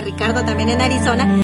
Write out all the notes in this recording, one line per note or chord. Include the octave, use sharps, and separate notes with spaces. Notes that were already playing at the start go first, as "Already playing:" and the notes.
Already playing: F2 D3
A3
A3
G3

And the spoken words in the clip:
Ricardo también en Arizona,